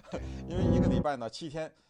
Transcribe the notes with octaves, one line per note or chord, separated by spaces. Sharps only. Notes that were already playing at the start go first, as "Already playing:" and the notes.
C2
G1 C#2 A2 E3 F#3 C4